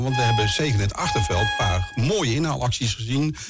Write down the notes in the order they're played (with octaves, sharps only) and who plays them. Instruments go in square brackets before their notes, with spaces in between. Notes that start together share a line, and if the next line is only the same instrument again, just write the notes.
[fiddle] G#5
G#5
G#5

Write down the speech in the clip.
Want we hebben zeker in het achterveld een paar mooie inhaalacties gezien.